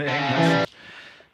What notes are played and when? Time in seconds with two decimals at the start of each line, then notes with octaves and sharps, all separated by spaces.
0.08 D3
0.18 C#3
0.36 E3 A3
0.46 G3